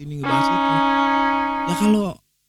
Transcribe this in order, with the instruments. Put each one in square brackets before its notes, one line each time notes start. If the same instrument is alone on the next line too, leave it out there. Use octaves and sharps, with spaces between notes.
[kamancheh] C#4 D#4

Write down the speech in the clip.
ini ngebahas itu. Ya kalau